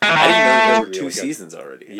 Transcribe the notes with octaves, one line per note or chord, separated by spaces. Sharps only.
G#3
E3
D#3
E3
A3